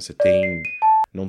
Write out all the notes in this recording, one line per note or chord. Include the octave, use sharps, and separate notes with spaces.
D5
C7
D#7
A5